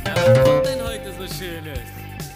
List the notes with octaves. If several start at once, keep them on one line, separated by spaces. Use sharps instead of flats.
G3
F3
A#2
C3
D3